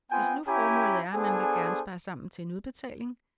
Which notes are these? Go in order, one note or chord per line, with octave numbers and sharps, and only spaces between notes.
B3 C4 F4 G5 G#5
C#4 E4 G4 G5 G#5 A#5
B3 D4 G#4 A4 C5 G#5